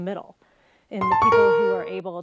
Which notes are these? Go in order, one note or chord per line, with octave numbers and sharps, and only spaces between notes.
C6
A5
C#6
A#4